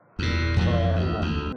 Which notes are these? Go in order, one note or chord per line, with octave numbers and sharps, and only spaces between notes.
E2 A#2
F2 E3 F3
D2
D2